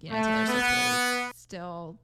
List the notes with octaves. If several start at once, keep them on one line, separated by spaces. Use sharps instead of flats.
A3
B3